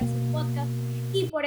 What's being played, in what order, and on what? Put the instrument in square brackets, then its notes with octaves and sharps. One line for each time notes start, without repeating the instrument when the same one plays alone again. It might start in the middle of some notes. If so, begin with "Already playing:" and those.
[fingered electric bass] B2 A#3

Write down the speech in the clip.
hacía un podcast y por